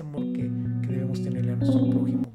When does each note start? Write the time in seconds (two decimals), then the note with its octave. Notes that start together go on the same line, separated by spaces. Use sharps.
0.17 F#3 B3
0.41 A#2
0.65 A#2
0.90 F#3
1.13 F#3
1.37 A#2
1.61 A#2 C#4
1.69 C4
1.76 B3
1.83 F#3 C4